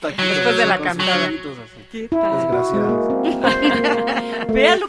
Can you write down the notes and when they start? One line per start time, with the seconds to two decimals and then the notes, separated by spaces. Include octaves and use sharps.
0.19 F#3
1.00 F#3
2.12 E4
2.52 F#4
2.74 G#3
2.89 A#3
3.10 C4
3.44 C5
3.75 A#3
4.49 A3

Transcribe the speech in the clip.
taquitos Después de así, la cantada. chilitos así. ¿Qué tal? Desgraciados. Vea lo